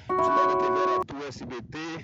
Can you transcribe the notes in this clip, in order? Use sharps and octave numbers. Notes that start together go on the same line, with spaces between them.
F#4
E4
F#4
C#5